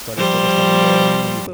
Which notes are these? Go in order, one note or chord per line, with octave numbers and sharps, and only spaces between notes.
F3 G3 C5